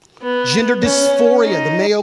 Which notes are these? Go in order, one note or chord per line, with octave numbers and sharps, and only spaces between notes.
B3
C#4
D#4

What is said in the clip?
Gender dysphoria, the Mayo